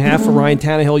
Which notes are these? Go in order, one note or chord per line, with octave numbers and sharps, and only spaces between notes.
G#3
C#4
A3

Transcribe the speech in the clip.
half for Ryan Tannehill